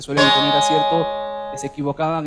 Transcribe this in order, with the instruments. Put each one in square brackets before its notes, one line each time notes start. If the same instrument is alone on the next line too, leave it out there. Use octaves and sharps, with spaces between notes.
[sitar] G#3 C#5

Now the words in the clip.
suelen tener acierto eh, se equivocaban